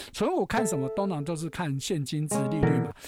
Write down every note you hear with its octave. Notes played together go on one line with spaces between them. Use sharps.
A4 E5
G#3 C#4
B2 D3 E3 A#4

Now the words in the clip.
存股看什么？通常都是看现金值利率嘛。